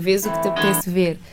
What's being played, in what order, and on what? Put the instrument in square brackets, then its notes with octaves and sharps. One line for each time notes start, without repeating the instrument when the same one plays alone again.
[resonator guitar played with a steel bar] E3 A3 C4 E4
[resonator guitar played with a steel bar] E3 A3 D4 F#4 [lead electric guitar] G#3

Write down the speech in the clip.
Vês o que te apetece ver.